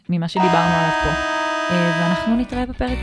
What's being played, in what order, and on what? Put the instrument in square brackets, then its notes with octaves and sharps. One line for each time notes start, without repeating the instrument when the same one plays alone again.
[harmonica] D#4 E4 [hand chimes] F#5 A#5